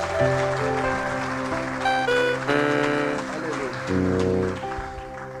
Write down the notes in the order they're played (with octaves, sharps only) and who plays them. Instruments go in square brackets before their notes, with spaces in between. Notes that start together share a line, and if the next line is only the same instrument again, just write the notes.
[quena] E5
D5
A4
[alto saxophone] G5
B4
D3
[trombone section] B1 F#2